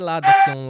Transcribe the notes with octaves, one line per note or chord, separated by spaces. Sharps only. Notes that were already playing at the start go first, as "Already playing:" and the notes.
G5